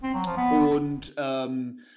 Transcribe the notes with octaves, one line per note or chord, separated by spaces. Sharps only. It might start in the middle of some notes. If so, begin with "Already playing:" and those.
C4
F#3
F3
B3